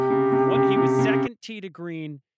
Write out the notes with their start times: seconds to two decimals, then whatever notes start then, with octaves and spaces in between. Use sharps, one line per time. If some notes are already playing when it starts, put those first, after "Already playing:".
Already playing: C3 G4
0.10 C#3
0.32 C3
0.54 C#3
0.76 C3
0.99 C#3